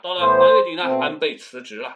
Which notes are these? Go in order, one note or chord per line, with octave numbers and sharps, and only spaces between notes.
A2 E3 B3 C5
B2 A3 C4